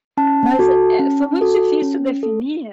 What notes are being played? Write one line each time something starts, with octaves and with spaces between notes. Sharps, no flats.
C#4 A5
F#4 A4
C#4
F#4 A4
C#4
A4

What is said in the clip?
mas é, foi muito difícil definir.